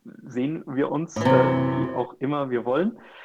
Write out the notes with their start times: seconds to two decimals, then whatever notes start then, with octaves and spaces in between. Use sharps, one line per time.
1.16 A2
1.21 E3
1.25 C3
1.30 F#2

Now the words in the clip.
sehen wir uns, äh, wie auch immer wir wollen.